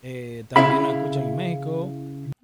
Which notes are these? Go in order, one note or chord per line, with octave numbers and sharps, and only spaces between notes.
C#3 E4 E5 F5 B5